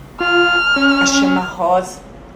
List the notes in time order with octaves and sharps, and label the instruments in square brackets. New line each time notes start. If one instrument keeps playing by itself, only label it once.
[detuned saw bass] F4 [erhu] F6
[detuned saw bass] C#4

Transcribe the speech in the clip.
a chama rosa,